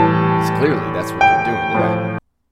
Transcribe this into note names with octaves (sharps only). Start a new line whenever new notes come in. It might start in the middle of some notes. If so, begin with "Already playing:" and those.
Already playing: A2 E3 G3 A5
G5
A2 F3